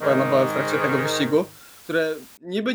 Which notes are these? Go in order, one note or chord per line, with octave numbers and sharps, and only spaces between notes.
G#2 D#3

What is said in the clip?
panowały w trakcie tego wyścigu, które niby